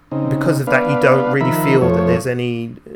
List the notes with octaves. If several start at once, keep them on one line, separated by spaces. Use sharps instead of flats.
C#3 C4 D#4
B3 D4 B4 F5
D#3 F3 A#4 E5 B5
F2 F3 A3 C#5